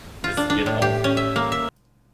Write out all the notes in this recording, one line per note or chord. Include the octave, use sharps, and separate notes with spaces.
F4
D4
D4
A2
G4
C#4
E5
A#3
E5